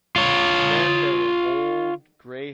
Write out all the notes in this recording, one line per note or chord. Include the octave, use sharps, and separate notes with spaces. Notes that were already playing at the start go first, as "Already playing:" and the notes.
F4 C#5